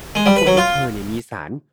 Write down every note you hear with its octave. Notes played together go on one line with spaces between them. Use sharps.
G#3
G3
B4
F#3
F4